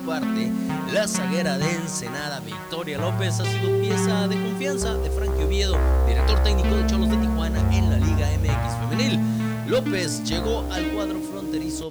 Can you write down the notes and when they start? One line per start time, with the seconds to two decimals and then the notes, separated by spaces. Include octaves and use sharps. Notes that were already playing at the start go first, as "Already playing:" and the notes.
Already playing: F#3 C4
0.23 A3
0.69 D#3
1.14 F#3
1.61 D#3
2.06 D#3
2.52 F#3
2.98 A2
3.44 G4
3.90 F#3
4.35 G4
4.81 C2
5.27 C2
5.73 C2
6.18 C2
6.64 A3
7.10 F#3
7.56 F#2
8.02 D#3
8.48 A#2
8.93 A3
9.40 A3
9.86 D4
10.31 C2
10.77 D#4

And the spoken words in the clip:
parte, la zaguera de Ensenada, Victoria López, ha sido pieza de confianza de Frankie Oviedo, director técnico de Cholos de Tijuana en la Liga MX Femenil. López llegó al cuadro fronterizo